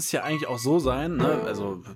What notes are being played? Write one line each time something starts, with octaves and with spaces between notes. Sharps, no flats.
C#6 B6
A#1
E3 A3 B3 F#4 A4 B4